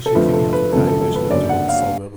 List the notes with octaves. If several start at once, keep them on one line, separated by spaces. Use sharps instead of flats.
A4
F2 D3 F3 A3 B4
A4
B4
G#1 F#2 C#3 F3 A4
A4
A4
B4
F#1 F#2 D3 D5
F#5
F5